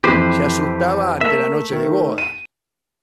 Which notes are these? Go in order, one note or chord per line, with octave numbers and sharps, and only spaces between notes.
F2 E3 G4 B4 C5
A3 A#3 E5
D#3
D#7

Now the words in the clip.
se asustaba ante la noche de bodas